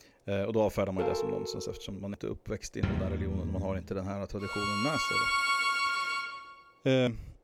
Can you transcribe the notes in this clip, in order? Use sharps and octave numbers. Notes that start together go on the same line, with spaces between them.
F#4 A4 A#4 C5 F5 G#5
E2 G#2 G3 A#3
C#6 F6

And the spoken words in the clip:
Eh, och då avfärdar man ju det som nonsens eftersom man inte är uppväxt inom den religionen och man har inte den här traditionen med sig då. Eh,